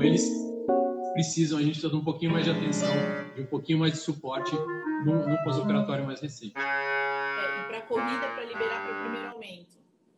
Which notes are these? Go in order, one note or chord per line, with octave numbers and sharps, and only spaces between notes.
A#3 C4 D#4 E4 A4 A#4
B3 C#4 F#4 G4 C#5 F#5
B2 F3 G3 G#3 C#4 D4
C#3 D5
F4
D#3
F4
D#4
G3
E5
C3
G#3
C#3
A#2
G2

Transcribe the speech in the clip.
eles precisam, a gente precisa de um pouquinho mais de atenção, de um pouquinho mais de suporte no, no pós-operatório mais recente. É, e para corrida, para liberar para primeiro aumento?